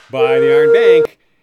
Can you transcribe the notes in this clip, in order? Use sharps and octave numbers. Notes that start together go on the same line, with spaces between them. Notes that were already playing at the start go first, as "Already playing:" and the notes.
A#4